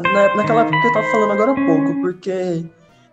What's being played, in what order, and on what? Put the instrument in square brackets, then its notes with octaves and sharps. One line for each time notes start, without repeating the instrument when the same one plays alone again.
[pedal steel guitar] C5
D#3
B5
C5
C#4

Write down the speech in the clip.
Na, naquela época que eu tava falando agora há pouco, porque